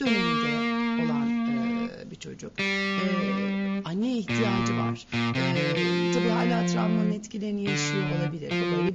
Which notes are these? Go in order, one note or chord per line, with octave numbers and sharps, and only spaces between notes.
A#3
G3
A#2
A#2
C3
D3
F3
D3
F3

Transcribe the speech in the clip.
döneminde olan e, bir çocuk. E, anneye ihtiyacı var. E, tabii hala travmanın etkilerini yaşıyor olabilir. Babayla